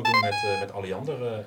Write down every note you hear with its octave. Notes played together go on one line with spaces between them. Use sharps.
A5
C6
F5
G#5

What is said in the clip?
ook doen met, met Alliander